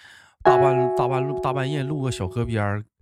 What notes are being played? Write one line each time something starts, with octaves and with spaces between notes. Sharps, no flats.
F#4 E5 G#5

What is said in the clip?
大半大半路大半夜路个小河边